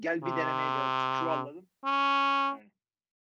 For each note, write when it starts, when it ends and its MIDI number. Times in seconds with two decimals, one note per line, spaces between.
0.23 1.42 48
1.84 2.51 61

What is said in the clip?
Gel bir denemeye çalışsın. Çuvalladın. Yani.